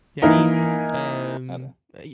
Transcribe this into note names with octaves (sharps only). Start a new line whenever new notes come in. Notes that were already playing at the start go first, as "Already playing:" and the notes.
E3 A#3 D#4 A#4 D#5